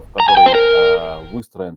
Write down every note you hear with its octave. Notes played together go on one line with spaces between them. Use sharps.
A#5
G#5
G5
C5
A#4